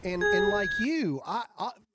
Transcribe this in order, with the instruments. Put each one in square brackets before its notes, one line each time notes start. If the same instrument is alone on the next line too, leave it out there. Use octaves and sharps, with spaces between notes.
[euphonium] G#4 [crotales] G#6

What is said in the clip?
and and like you, I, I